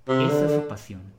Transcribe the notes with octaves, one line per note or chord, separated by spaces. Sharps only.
C3
D3
D3